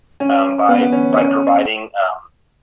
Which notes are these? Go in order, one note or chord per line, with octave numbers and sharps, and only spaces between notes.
C#4
B3
B3
C#4
C#4